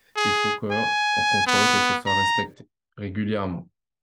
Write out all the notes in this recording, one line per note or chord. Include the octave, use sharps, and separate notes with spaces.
G#4
G#5
B3
A#5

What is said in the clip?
Il faut qu'on contrôle que ce soit respecté régulièrement.